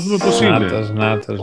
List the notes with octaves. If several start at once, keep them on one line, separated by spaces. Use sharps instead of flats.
G3 A#3 C4 F4
C#4
G#4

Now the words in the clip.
δούμε πώς είναι. Νάτος, νάτος,